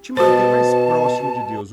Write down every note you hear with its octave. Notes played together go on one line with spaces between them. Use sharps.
B2 F#4 C5 A5